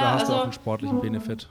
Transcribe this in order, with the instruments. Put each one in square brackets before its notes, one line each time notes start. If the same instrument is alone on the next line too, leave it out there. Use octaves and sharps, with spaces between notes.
[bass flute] C#4
C#4
B3
A3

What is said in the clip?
Oder hast also, du auch einen sportlichen Benefit?